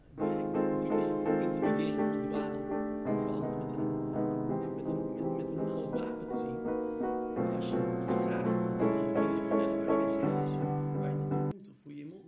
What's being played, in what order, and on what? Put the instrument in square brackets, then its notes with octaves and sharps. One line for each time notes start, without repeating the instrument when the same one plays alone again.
[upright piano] D#3 G#3 C4 F4 A4
D#3 G#3 C4 F4 A4
D#3 G#3 C4 F4 A4
D#3 G#3 C4 F4 A4
A3 D4 G4
A3 D4 G4
A3 D4 G4
A3 D4 G4
C3 D#3 G#3 B3 D#4
C3 D#3 G#3 B3 D#4
C3 D#3 G#3 B3 D#4
C3 D#3 G#3 B3 D#4
E3 G#3 C4 D#4 G4
E3 G#3 C4 D#4 G4
E3 G#3 C4 D#4 G4
E3 G#3 C4 D#4 G4
A#3 D#4 F#4 B4
A#3 D#4 F#4 B4
A#3 D#4 F#4 B4
A#3 D#4 F#4 B4
B2 F#3 A3 C4 F4
B2 F#3 A3 C4 F4
B2 F#3 A3 C4 F4
B2 F#3 A3 C4 F4
G#3 C#4 E4 A4 C#5
G#3 C#4 E4 A4 C#5
G#3 C#4 E4 A4 C#5
G#3 C#4 E4 A4 C#5
D3 G3 B3
D3 G3 B3
D3 G3 B3
D3 G3 B3